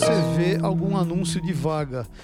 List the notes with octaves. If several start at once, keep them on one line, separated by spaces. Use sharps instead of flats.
E3 A#4 D#5